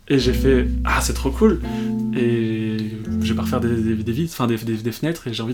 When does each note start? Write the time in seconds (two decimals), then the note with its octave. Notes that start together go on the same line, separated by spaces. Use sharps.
0.20 B1 A2 F#3 B3
1.62 B2 A3 F4 A4
3.04 F2 F3 A3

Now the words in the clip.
Et j'ai fait Ah, c'est trop cool. Et je vais pas refaire des, des, des vitres, enfin des, des, fenêtres, et j'ai envie